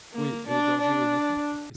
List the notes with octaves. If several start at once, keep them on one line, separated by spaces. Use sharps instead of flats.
A#3
D4
D4